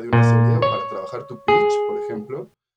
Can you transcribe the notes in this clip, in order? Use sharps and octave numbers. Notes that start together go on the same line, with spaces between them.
A#2
C#5
G#4